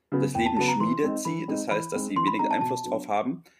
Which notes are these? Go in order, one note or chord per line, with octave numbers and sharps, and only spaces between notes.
C#3 F#3 B3
E2 G5
A5
C#3 F#3 B3 A5
A#5
E3 C6
G#3 C4 D#4
E3 B5
G#3 C4 D#4
E3 B5
G#3 C4 D#4
E3 C6
B5
G#3 C4 D#4 A#5
A5
B2 A5
F#3 B3 D4 F#4